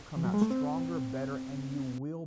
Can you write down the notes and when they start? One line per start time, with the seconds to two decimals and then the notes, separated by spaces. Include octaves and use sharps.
0.16 E3
0.25 F#3
0.34 G#3
0.42 A3
0.50 C4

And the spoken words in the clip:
come out stronger, better, and you will